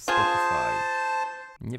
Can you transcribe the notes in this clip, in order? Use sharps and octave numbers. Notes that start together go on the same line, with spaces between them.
F4 G#4 C5 A5